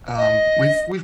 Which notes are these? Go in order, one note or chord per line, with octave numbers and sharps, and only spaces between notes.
D#5